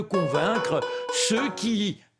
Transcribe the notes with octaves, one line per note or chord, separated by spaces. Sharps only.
C#5
B4
C#3 F#3 B4
B4
B4
C#3 F#3